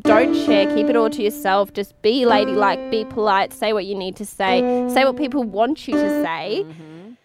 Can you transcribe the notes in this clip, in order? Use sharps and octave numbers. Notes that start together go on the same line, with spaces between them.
D4
E4
D4
C4
B3
D4